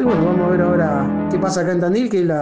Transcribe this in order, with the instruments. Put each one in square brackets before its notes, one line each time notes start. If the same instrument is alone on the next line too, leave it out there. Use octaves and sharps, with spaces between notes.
[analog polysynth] F2 E3 G#3 D4